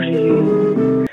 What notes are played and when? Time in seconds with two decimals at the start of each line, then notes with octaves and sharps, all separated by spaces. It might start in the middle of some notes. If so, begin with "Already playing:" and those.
Already playing: C3
0.13 A#4
0.18 A4
0.29 D#3 G3
0.44 G#4
0.76 C3 A4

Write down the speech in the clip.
J'ai,